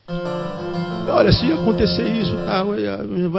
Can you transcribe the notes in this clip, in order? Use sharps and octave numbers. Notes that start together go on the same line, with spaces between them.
F3
D3 D4
G2
F3
F3 F4
A2
A2
G2
F3
F3
F2
F3
F2
F2
D3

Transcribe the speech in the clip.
Olha, se acontecer isso, tá,